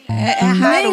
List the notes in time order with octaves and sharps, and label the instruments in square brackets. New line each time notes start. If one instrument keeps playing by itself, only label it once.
[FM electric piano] A2
G5
F#3
E5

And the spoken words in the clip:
É, é raro.